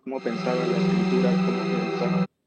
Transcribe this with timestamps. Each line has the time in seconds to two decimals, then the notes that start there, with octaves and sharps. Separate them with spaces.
0.12 E3 F#3 G4 D#6 E6 C7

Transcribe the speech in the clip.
Cómo pensaba la escritura, cómo pensaba